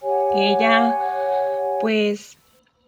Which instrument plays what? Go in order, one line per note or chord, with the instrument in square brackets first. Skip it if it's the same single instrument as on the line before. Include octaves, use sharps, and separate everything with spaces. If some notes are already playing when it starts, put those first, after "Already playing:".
[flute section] G4 C#5 F#5 G#5